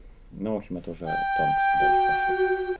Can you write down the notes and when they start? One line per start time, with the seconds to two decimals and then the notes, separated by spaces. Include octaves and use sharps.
1.06 G5
1.80 F#4